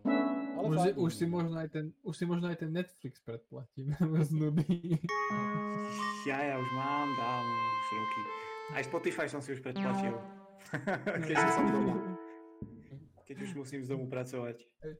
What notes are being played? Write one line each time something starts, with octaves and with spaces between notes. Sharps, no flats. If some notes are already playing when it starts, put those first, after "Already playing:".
A3 B3 C#4 D4 B4 E5
G#4 C#6 A#6 C#7
G#3
C6 D6 A#6
C5
A4
G3
E4 A4 A#4 F#5 G#5